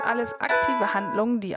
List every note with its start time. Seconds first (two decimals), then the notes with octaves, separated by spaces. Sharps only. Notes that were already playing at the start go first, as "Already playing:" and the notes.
Already playing: C#4 A4 C#5
0.49 E4 B4 A5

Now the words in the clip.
alles aktive Handlungen, die